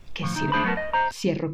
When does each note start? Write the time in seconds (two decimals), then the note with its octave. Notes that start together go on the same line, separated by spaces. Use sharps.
0.21 A2 F3
0.36 D2 D#4
0.52 A3 D4 G#4 C5 A5 B5
0.64 F#3 A3 B3 A#4 A5
0.77 D#5
0.93 C5 A#5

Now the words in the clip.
que sirve. Cierro